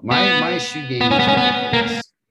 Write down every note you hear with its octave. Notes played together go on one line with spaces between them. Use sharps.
B3
B3
C#4
B3
C#4
B3
A#3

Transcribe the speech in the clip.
my my shoe game is ridiculous.